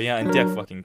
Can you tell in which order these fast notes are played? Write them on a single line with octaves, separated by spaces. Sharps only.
D4 F#3 A#4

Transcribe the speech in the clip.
jie antiek fucking,